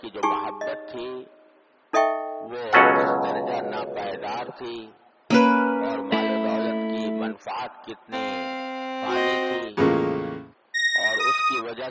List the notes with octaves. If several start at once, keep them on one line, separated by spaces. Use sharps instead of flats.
D#4 G4 G#4 G#5 C#6
D#5
D#4 A4 D#5 E5 G5 C#6
C#2 B2 F#3 C#4 A4 F#5
A#3 C#4 B4
A3 E4
C4 F5
F#4 C5 D#5
E2 A2 C#3 F3 G#3 A#3
A#6
D#6